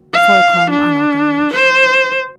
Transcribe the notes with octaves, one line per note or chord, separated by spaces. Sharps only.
F5
D4
C5